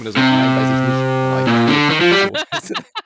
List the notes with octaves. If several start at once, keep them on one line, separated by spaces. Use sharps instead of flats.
C3
A#2
D3
D#3
F3
G3